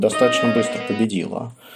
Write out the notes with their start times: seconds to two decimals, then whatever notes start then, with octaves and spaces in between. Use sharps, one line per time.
0.12 D#4 D#5
0.35 C#4
0.56 A#3
0.65 B3
0.71 A#3
0.80 B3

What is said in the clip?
достаточно быстро победила.